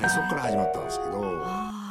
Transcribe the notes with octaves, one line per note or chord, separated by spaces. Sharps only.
B3 F#5 A#5 G6
A#4 C#5 D5 E5 F#5
F4 F#4 G#4 F#5 G5
F#4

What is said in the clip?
はい、そこから始まったんですけど、